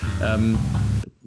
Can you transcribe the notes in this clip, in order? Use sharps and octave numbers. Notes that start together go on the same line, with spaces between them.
E2 G2
D1 C2
C#2 G#2 C3 F#3